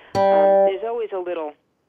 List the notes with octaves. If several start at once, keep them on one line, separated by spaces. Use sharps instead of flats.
G3